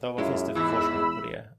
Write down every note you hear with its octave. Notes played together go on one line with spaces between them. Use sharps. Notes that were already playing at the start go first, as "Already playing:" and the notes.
F#2 G#3 E4 F4
E2 G#2 E3 B5 E6